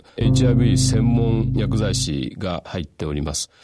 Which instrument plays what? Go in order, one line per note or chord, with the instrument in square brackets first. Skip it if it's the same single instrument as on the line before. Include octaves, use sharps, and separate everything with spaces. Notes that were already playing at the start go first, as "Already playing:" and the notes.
[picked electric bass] G#1 C3